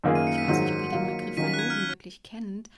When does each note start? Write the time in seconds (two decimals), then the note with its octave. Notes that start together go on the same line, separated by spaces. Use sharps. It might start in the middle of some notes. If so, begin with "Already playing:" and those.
0.04 F#2 D#3 A#3 F4 G#4
0.15 D#7
0.27 C#7
0.38 B6 D#7
0.48 G#2 D#3 F#3
0.92 D#3 F#3 A#3 F4
1.37 D#3 F#3 C#4 F4 A#4 B6 D#7
1.48 B6
1.54 F#6
1.59 G#6
1.70 F6